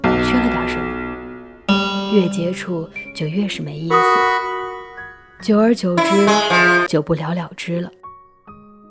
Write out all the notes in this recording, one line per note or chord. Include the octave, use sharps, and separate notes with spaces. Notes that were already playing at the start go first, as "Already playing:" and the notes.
B1
G3
D7
F#4 A#4 B5 C#6 D#6
E4
G#3
F3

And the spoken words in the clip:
缺了点什么。越接触就越是没意思，久而久之就不了了之了。